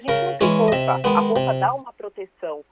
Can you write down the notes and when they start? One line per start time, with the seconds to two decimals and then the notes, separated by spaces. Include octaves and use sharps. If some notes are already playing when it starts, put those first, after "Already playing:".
0.08 C#3 A#4
0.41 E3 G#3 C#4
0.68 D#5
0.72 C3 E5
1.04 D#3 G#3 B3
1.36 C3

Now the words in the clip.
gente não tem roupa. A roupa dá uma proteção.